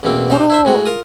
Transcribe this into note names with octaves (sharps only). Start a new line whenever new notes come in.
A1 E2 B2 A#3 C4
C3 D#4 C5
E4 C5 E5
A2 G#3 F#4
F4 A#4 D#6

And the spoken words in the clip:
心